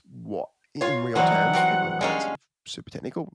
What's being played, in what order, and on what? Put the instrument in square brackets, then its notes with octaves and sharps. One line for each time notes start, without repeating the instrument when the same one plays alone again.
[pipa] F4 C#5
[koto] E3 F#3 G3 [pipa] F#4 C5 D#5 [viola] F#5
[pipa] C4 F#4 G4
[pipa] D3 G3 A#3 [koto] G#3 C#4 F5